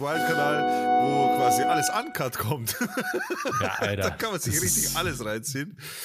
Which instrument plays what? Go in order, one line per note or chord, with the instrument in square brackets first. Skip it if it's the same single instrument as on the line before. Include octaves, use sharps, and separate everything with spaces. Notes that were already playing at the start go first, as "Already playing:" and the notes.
[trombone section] G#2 B3 F#4 [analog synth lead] F#5
[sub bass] F#1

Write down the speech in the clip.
Wild Kanal, wo quasi alles uncut kommt. Ja, Alter. da kann man sich Das richtig alles reinziehen.